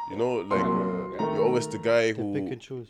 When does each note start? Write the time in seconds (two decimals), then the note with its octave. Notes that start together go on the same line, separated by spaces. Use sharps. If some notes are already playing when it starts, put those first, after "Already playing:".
Already playing: A#5
0.51 C2 A#2 F#3 C6
1.19 D#3 A3 A#5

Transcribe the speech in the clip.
You know, like Yeah. uh, Yeah. you're always the guy They who pick and choose.